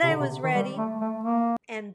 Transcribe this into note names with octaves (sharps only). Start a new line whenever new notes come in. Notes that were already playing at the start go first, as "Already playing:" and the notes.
C3
D3
C3
D#3
G3
A3
A3
A#3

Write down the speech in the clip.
I was ready. And